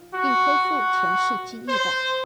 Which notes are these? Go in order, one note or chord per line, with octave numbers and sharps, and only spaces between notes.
F#4
F#4
C5